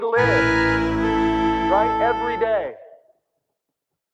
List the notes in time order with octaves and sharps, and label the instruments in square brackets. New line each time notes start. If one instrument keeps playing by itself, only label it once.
[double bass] A1 E4 [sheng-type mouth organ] A#4 B4 G#5
[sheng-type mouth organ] A4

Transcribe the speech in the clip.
live, right? Every day.